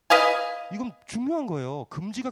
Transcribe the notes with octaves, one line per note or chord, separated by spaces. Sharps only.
B4 D#5 F5 G#5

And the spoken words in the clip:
이건 중요한 거예요. 금지가